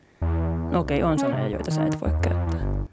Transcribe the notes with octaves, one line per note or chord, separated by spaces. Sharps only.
E2
C2
C#4
C3
D2
D#3
D#2
F2
E2
G1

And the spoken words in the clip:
No okei, on sanoja, joita sä et voi käyttää.